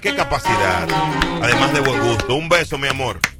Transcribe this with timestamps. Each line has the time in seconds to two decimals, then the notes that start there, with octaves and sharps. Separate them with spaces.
0.07 C#4
0.44 G2 F3 F#3
0.87 D3 F#3 G3
1.10 E2
1.52 C4 D4 D#4
1.91 G3 C#4